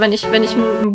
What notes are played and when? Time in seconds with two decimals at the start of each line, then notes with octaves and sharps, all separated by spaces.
0.23 F#3 A4
0.47 A3
0.59 C#5